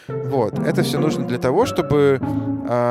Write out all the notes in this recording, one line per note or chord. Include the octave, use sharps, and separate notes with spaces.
C3 A4
C#3 E3 G3 A#3
G3 A#3 B3
F3 F4 B4 C#5
G2 C#5 E6
E2 A2 C#4 D4